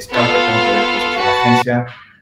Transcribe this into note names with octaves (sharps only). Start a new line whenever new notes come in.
B3 F4 A4 F5
F#4 B4 F#5 A5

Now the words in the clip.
Scalper, tengo que ver cosas de la agencia,